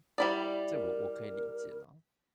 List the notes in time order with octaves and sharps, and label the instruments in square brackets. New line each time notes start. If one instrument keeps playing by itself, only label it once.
[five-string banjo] G3 E4 D5
[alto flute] A#4